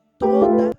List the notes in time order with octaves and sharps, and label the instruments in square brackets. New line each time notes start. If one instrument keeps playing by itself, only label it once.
[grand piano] A3 G4 B4
A3 F4 A4
B4